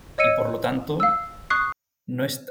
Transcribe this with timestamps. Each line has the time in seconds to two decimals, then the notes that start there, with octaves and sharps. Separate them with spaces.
0.18 C#5 D#5 E6 C#7 D#7
1.00 F5 E6
1.50 C#6 D#6 F#6 C7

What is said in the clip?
y, por lo tanto, no